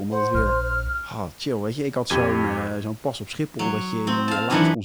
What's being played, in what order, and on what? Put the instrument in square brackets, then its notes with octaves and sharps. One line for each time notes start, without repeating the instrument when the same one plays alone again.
[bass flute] C5 [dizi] F#5
[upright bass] A#1 [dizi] F6
[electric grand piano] F2 G4 G#6 D#7
[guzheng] F#3
C4
F5 A5
F#2 E3 D4 D#4 B4 F#5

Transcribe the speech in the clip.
Omdat het weer, chill, weet je. Ik had zo'n eh, zo'n pas op Schiphol dat je in die eh, lounge kon